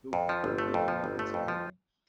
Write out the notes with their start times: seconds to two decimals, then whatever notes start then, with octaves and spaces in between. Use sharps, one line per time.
0.13 F2
0.29 F3
0.44 G1
0.58 A3
0.74 F2
0.88 F3
1.04 G1
1.19 A3
1.34 F2
1.48 F3